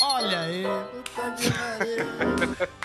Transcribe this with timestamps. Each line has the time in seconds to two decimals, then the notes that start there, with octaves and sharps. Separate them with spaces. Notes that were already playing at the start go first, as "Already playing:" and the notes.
0.19 G4 A#4 D5 E5
0.64 B4 C5 D#5 E5 A5 B5
1.15 B3 F5 A5 B5
1.96 D#3 F#3 C#4 A#4
2.19 E2 F#3 G3 C4 D4 A#4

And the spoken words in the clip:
Olha aí, puta pariu.